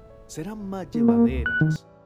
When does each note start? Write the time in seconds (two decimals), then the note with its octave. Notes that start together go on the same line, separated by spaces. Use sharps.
0.95 A#3
1.09 A#3
1.29 C#2
1.46 F#6
1.61 D#3